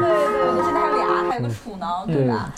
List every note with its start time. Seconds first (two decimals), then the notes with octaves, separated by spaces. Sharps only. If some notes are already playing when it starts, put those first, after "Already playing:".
Already playing: F3 D#4
0.10 G#3
0.26 G#4
0.42 F3
0.59 D#4
0.76 G#3
0.92 G#4
1.09 F3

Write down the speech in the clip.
对对对，现在还有俩，还有个储能，对吧？